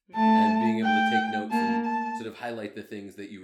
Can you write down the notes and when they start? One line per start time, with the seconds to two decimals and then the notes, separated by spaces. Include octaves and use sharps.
0.15 A3 A5
0.83 G5
1.51 A#3 A5
1.85 A5